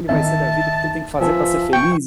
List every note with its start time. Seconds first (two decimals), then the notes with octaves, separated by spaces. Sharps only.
0.09 D#3 D#4 E5 A5
1.21 F3 B4 E5 G#5 A5
1.73 G5 C#6